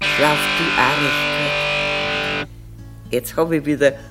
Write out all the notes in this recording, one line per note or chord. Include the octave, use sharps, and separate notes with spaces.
D3 G3